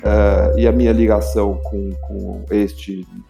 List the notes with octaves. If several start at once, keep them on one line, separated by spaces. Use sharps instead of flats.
C#2 C5